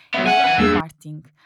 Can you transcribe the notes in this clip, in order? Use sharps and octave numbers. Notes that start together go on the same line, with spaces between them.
F#3 B3 E5
C#4 F#5 G#5
B4 G#5
E2 G2 A#3 G#4 E6